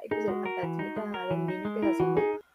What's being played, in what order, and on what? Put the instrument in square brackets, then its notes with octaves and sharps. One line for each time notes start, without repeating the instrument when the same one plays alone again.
[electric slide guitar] D#4 [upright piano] G#4
[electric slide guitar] G#3 [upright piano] F#4
[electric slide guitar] A#4
E3
D#4
G#3
A#4
E3
D#4
G#3
[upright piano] E4 [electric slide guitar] A#4
[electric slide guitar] E3 [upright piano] F#4
[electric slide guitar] D#4 [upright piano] G#4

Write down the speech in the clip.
ay, pues el fantasmita del niño que se asomó,